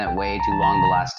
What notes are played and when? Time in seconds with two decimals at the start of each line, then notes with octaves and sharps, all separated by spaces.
0.07 C2 G5
0.17 A5
0.29 C2
0.40 A#5
0.51 E3 A5
0.63 A#5
0.74 C3 A#5
0.85 A#5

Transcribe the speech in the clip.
it way too long the last